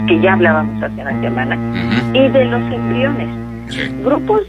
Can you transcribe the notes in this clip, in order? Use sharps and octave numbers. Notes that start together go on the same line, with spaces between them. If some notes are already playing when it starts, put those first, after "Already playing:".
Already playing: A2
A#2
C3